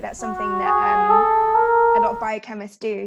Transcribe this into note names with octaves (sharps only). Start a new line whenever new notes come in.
F#4
G#4
A4
A#4